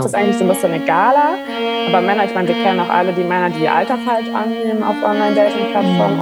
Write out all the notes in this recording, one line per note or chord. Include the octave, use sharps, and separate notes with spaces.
A#3
C#4
A#3
A#3
A#3
A#3
A#3
D4
C#4
A#3
C#4